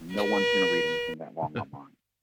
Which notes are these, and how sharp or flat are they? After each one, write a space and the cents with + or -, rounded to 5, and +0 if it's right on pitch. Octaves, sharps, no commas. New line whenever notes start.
B4 -45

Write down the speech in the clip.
No one's going to read anything that long online.